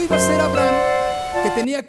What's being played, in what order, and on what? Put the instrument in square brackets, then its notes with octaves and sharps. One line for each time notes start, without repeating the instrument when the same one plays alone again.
[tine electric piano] F#2 C5 C6
[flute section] C5 D5 [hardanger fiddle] F#5 [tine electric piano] E6
[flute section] F4 D5 A5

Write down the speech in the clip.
iba a ser Abraham que tenía